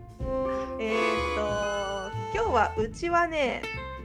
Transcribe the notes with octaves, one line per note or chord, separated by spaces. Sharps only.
C4
F4 G#4 B4 C#6 D6
F#6
A4